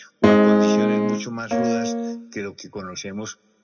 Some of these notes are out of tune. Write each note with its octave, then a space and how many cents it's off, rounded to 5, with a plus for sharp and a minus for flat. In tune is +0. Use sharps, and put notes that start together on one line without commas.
G#3 +5 C4 +20 D#4 +35
A#3 +0 C#5 +0